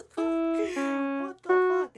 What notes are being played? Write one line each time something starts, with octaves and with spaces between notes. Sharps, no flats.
E4
C#4
F#4